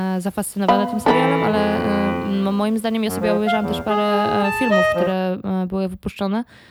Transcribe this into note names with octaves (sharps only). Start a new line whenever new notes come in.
B3 F5 B5
D#3 E3 D4 A4 B5
F2
F#2
F3
F5
E2
G#4
A5
D#5
F3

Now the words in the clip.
zafascynowane tym serialem, ale moim zdaniem ja sobie obejrzałam też parę filmów, które były wypuszczone